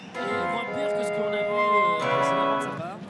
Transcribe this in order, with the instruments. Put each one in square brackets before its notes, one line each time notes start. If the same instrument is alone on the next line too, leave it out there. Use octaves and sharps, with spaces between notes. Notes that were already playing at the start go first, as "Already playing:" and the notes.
[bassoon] F3 [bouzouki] B3 [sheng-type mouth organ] C4 F4 F5
[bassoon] G#3 [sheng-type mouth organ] F5
[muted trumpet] C6
[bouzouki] C#3 E3 D5 [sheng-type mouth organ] B3 C#4 E5 [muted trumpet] B4